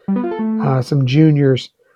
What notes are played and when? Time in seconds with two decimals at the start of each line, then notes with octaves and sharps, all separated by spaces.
0.08 G3
0.16 B3
0.24 F4
0.31 A4
0.39 A3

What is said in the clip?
uh, some juniors.